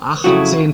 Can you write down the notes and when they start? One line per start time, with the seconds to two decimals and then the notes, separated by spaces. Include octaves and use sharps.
0.24 F2 C#3 F#3 A3 E4 F#4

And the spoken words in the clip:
8, 10,